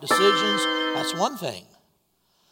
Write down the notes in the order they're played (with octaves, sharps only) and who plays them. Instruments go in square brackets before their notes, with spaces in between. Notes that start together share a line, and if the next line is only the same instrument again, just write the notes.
[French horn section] C4 D#4 B4 [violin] C6 G6 [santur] D6 [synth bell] E6 A6